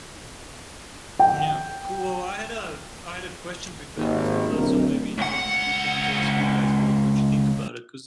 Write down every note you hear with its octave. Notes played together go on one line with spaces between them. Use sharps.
G5
G#1 D#2
D1 B1 A#4
C#2 F#5